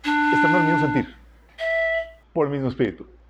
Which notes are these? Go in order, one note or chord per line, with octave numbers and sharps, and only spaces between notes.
D4
E5